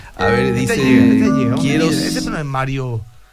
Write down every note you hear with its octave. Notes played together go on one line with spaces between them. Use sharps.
D2 G3 A#4 G#5 E6 A#6
A3 C4
D3 D6
F3 D#4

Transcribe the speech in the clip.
A ver, dice. este llega, este llega, quiero. Ese no es Mario,